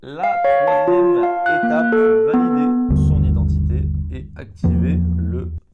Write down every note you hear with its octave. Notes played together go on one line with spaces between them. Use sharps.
F5
C#5
A5
F4
F5
F#6
A#3
A4
B3
G1 D#2 D3 G3
E2 F3 A#3